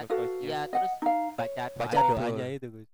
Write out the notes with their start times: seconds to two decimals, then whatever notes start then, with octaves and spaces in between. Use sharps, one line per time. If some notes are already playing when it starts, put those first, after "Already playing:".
0.10 F#4 A4 B4 F5
0.73 D#5 F#5
1.02 D#4 F5
1.38 C#5
1.92 B4 F5 A#5